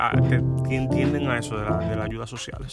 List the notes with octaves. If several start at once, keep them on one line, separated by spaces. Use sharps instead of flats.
F2 C3 E3
F2 D3 F3 D4
F2 E3 E4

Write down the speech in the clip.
ah, que entienden a eso de la, de la ayuda sociales.